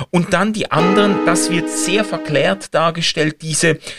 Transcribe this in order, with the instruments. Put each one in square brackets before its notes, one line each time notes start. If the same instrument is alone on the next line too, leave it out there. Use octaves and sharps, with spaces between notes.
[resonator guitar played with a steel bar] B3 G#4 A4 [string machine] D#4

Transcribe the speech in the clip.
Und dann die anderen, das wird sehr verklärt dargestellt, diese